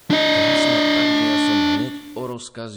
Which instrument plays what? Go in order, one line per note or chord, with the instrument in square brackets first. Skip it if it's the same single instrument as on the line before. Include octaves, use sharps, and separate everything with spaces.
[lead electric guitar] D4 D#5